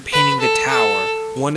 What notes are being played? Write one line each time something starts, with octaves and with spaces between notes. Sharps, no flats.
B4
A4
A4